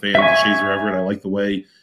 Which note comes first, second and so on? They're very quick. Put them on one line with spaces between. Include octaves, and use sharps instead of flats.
E5 C#6 G#5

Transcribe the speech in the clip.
fan of Deshazor Everett. I like the way